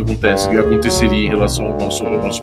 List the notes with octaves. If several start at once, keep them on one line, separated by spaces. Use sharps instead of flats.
G2
G#4
F#3
F2
D2
A#2